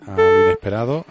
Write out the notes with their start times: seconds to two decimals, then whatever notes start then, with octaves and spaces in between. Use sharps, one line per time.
0.18 A4